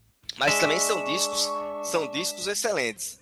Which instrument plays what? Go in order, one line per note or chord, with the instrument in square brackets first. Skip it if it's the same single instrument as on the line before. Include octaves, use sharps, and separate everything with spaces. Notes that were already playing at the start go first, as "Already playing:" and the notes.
[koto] G#3 [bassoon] D4 [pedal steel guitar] E5 [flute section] C#6